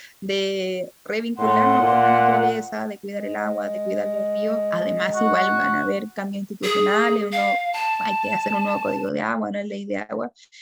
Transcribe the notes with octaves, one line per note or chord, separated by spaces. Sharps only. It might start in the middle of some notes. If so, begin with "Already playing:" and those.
A2 F#5 C6
A#2
G#3
F#4
G#4
F5
A5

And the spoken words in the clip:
De revincularnos con la naturaleza, de cuidar el agua, de cuidar los ríos. Además, igual van a haber cambios institucionales, uno hay que hacer un nuevo código de agua, una ley de agua.